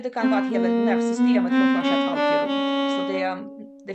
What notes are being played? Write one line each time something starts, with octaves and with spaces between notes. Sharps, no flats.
C4
A#3
B3
C4
C#4
D4
C#4